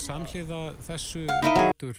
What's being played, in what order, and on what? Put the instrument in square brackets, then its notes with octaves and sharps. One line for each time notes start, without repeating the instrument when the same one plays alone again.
[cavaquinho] F5 F#5
[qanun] D#4 A#4 D#5 [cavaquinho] E4 F5 B5
[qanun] F#3 G#4